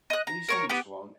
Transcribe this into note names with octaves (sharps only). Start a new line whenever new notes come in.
D#5 F#6
A#5
A#4 C#5 C#6
B3 G4